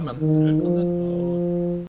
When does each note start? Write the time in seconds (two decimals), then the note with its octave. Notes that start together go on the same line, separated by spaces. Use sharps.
0.19 D#3
0.59 F3